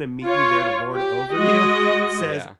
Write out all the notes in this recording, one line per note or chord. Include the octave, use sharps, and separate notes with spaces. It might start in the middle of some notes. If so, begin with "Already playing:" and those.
F4 C#5
G4
G#3 F#4 D#5